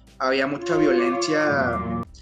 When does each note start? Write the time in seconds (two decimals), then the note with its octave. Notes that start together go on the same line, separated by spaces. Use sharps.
0.57 F4 C#5
0.98 D6
1.51 E2 A#2 F#3